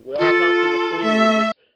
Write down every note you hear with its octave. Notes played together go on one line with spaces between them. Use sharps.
F4 A4
A3 E5